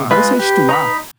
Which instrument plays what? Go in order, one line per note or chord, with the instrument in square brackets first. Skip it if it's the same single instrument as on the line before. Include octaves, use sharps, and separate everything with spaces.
[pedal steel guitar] G#3 F4 [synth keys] B4
[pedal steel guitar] G4
D#4 A#5 B5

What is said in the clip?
Ele vai ser titular.